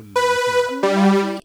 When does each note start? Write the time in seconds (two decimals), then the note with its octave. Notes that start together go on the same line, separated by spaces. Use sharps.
0.16 B4
0.83 G3